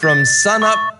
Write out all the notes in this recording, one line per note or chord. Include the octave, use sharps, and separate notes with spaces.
A6
C#6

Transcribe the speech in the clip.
from sunup